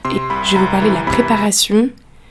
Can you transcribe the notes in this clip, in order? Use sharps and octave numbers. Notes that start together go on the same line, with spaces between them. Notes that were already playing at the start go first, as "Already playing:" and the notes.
C3 C6
C2 B5
C2 A#5
E3
C3 B5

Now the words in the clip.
Et je vais vous parler de la préparation.